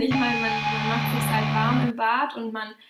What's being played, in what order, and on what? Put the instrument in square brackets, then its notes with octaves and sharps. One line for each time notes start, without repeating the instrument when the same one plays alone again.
[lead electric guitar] D2 G#5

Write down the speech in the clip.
Ich meine, man, man macht sich halt warm im Bad und man